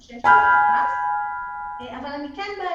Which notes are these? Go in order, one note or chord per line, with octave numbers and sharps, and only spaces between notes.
G#5 B5 F6 G6